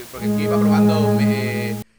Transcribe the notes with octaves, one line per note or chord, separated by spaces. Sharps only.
A2 G#3